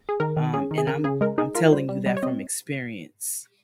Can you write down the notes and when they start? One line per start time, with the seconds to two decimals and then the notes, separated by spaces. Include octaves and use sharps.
0.09 G#4
0.20 D#3 A#4
0.37 D#3
0.54 C#4 G#4
0.71 D#3
0.78 G#4
0.87 C#3 A#4
1.04 C#3 G#4
1.21 G#3 A#4
1.38 D#4 G#4
1.55 F4 A#4
1.72 G3 C5
1.89 G3
2.06 G3 D#5
2.17 C#5
2.23 C4 D#5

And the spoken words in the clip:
Um and i'm i'm telling you that from experience